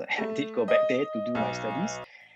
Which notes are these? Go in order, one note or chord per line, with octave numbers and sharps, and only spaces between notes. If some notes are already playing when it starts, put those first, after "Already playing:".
A3
D#5
B1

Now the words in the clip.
I did go back there to do my studies.